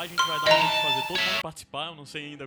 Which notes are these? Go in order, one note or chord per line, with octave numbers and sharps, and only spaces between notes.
C6 F6
E3 D#5 A#5
A5
C#5 E5